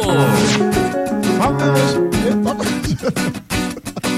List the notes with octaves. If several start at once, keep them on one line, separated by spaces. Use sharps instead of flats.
C#3
G#3
G#3
F#4
F#4
C#4
G#3
F#4
C#3
C#3
C#4
F3
G#3
G#3
G#3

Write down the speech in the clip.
Hoje. Eita.